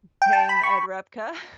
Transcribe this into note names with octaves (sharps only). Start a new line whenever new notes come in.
G5
A5
B5
C#6